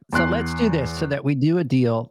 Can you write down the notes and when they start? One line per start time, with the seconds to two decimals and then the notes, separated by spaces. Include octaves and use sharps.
0.13 E2 C6 F#6 C7